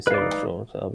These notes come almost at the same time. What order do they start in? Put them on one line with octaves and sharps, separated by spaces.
B4 F5 D5 E4 D#4